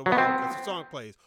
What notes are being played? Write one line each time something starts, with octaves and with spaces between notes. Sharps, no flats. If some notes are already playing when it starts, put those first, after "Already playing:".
F#3
B3
C4